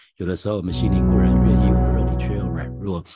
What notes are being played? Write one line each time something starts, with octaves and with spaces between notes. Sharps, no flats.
B1 E2 B2 F#3